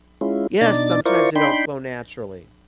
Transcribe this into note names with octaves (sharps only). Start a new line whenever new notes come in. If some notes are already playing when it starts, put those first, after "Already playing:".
G#3 C#4 E4 F4
B2 D4 D#4 D5 A6
E4 F4 A#4 C5 D5 C#6
D4 D#4 G5 B5 C6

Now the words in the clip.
Yes, sometimes they don't flow naturally